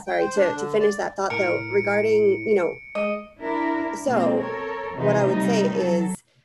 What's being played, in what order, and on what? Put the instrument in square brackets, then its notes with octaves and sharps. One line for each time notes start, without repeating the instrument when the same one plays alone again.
[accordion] G5
C5
D4
D3
D5
[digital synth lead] A2 [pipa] A#4 [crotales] C#7 D7
[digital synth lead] G#3 [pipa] D#5
[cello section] D4 E4 A#4
B2 G#3 A#3 C4
A4 A#4 C#5
F2 C3 E3 D#4 F#4 C5
C3 G3 A3 D#4
F#3 A4